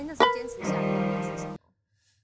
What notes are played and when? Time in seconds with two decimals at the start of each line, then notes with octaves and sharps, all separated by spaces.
0.20 A#4 B4 B5
0.61 D#3 F3 G3